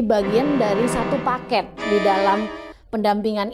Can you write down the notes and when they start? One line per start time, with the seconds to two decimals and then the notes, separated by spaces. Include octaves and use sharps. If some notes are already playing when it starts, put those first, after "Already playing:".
0.19 D#3 E3 F#3 G3 B3 C4
1.78 D#4 E4 G#4 D5 D#5